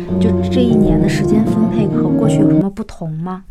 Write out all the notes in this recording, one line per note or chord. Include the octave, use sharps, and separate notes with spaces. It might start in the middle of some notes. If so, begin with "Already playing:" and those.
Already playing: F3
F#2
F4
F4
F#3
D#3
C#2
C#2
F4
A#2
F3
F3
D#3
A#3
C#4
D#3
D#4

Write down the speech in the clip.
就这一年的时间分配和过去有什么不同吗？